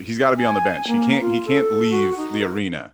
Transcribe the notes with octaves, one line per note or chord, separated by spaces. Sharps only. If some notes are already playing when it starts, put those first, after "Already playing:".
G#5
A#3
F4
A4
F#4
D#4
A#4